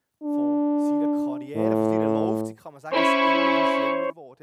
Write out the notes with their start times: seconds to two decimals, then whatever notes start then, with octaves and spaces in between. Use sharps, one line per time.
0.24 D4
1.56 A2
2.92 C#4 E4 C5 C#5 C#6